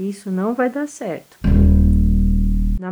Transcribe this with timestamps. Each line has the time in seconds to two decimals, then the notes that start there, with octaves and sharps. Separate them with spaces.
1.44 D#1 G3